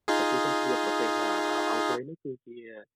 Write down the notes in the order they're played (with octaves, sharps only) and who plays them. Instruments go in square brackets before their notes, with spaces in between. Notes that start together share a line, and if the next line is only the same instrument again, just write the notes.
[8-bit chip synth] D#4 F4 G#4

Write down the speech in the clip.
ទៅទោះយកប្រទេសអង់គ្លេសនេះគឺជា